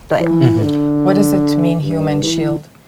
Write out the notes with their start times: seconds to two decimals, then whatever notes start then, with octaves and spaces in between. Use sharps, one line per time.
0.20 E3
0.61 D3
1.83 G2
2.23 E3